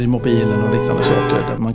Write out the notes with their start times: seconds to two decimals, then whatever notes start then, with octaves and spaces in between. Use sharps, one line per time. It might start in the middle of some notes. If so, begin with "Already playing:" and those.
0.21 B2 G#3 B3 B4
1.00 D3 G4